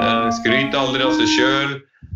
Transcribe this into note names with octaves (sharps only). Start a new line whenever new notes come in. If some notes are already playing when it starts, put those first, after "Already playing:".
Already playing: A#3
A3
C#4
D#4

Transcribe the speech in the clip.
Eh, skryter aldri av seg sjøl.